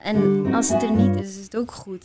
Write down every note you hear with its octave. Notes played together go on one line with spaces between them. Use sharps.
D3 G3
C4 D#4 F#4
B3 F#4 E5 G#5
G2 F4 C#5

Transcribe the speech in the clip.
En als het er niet is, is het ook goed.